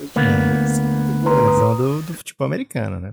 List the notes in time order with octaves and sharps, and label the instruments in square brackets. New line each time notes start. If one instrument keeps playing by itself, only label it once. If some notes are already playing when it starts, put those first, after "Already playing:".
[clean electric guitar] D2 A#3 B3
[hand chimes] B4 A#5 C6
D#6